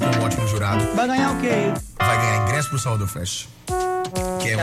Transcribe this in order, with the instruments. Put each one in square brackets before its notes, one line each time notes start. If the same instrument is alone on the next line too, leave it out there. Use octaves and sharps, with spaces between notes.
[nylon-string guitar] F3 C4 D4 E4 F4
C5
E4 G4 G#4 B4 E5 F5
F3 B3 C#4 A4
C3 E3 G3 D4 E4 F4
[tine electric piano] F#4 D5 F5 C6 D#6
E6
[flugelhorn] F#4
F#3